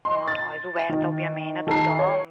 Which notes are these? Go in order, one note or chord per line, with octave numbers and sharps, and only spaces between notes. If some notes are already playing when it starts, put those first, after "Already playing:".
D#5 C6
A6
D#3
D#3 A4 A#5 C7
C#5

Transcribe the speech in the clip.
No, no, és obert, òbviament, a tothom.